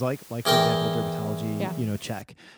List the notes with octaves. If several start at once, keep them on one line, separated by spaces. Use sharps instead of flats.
E2 G4 A#4 G5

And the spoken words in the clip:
like like for example a dermatology Yeah. you know check